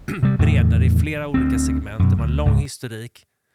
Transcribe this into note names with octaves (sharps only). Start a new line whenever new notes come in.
C3 G3
E2 A2 D3 D#3
D2 C4
F#2 B2
D2
C#2 G#2